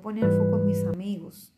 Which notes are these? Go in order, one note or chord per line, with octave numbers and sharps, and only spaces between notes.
G#2 E3 G3 B4